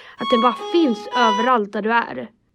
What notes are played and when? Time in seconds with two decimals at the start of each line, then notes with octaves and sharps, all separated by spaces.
0.19 C#6
0.56 G#4
1.12 B4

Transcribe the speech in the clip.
Att den bara finns överallt där du är.